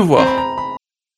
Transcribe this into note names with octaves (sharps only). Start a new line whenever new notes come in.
C4 A#5
B5
A#5
B5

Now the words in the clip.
voir.